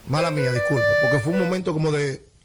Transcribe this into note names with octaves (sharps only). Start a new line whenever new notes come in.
C5
B4
D5
D5
B4